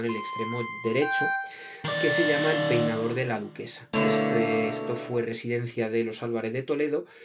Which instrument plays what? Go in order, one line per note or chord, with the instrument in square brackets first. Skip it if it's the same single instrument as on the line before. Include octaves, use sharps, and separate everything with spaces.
[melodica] C6
G5
[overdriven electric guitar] D#3 D5
[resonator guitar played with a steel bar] B2 D3 [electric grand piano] A3 [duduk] A#3 [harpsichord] E4 C#5 E5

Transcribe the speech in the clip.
en el extremo derecho, que se llama el peinador de la duquesa. Este, esto fue residencia de los Álvarez de Toledo,